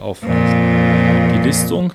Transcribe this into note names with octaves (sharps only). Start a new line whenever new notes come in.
F2 A#2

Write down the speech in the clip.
aufweisen. Die Listung